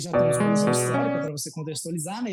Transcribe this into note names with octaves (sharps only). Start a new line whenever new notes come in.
B2 D5
G#3
B2
C#4